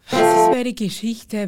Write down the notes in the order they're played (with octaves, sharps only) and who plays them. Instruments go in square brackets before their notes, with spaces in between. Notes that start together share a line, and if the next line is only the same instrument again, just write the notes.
[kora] C4
F3
A3